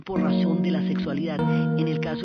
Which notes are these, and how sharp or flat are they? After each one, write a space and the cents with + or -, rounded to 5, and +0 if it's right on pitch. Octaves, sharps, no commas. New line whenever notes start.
F#3 +0 A#3 +0 D#4 +20
D#3 +45 A#3 +0 A#4 +15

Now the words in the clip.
por razón de la sexualidad, en el caso